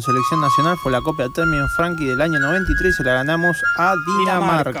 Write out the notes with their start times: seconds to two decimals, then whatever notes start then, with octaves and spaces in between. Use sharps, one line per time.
0.05 D#6
0.18 C#6
0.30 C6
0.42 C#6
1.40 F6
2.06 F6
2.34 G#6
2.40 F#6
2.74 G#6
3.40 G#6
3.64 F6
3.85 D#6
4.07 C6